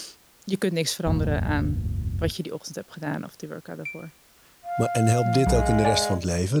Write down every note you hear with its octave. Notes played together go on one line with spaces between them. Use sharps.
F1 D2 G2 A#2
D7
F5
B1 G#3
D5 G#5